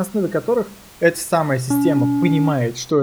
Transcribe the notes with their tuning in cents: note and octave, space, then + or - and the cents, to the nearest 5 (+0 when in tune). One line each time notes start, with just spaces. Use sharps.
C#4 +45